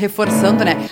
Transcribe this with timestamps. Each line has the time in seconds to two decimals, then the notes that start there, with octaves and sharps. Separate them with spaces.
0.24 A2 C#3 A3 D4 D#4 G#4 B4